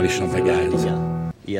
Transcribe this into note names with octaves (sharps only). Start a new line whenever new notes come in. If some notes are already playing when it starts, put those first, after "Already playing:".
Already playing: B2 F#4
B2
E2